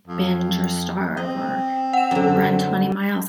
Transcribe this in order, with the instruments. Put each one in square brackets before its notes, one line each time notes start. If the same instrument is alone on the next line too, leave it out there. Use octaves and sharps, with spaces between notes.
[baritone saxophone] F2
[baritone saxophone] C4 [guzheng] D#5
[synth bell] F#5 E7
[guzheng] F#2 D3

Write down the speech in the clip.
binge or starve or run 20 miles.